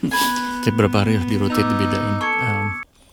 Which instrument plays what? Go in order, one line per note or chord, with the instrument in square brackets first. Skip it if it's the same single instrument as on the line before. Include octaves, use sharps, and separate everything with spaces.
[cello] B3 [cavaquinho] B4 G#5
[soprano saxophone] D#4 [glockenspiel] D6 E6 F7
[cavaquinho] A4 [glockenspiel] C#6 G#6 C#7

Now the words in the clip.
Setiap berapa hari harus di rotate dibedain. Um,